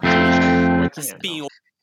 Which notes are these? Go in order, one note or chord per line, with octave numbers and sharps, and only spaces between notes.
F2 A3 C4